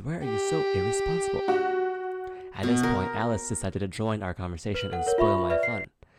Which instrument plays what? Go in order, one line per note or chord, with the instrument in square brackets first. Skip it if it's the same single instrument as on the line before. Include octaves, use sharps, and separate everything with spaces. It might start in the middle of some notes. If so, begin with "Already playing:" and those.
[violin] G4
[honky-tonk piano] F#4
[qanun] B2
A#4
[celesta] B4 F#7
A4 F#5
A#4 C#5
F4 E5 B5 C#6
B4 D5 E5
C7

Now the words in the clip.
Why are you so irresponsible? At this point, Alice decided to join our conversation and spoil my fun.